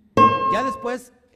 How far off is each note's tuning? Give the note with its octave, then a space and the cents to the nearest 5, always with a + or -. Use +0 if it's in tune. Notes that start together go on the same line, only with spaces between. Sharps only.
C5 +40